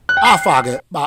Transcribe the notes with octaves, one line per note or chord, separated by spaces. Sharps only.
F#6
G5
C7